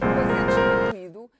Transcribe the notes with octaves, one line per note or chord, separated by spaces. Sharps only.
C2 A#2 F3 G#3 C5
A#4
C5
A#4